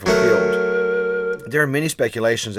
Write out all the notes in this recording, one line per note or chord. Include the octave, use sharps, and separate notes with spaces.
F#3 A3 A#4 F#5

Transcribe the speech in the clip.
fulfilled there are many speculations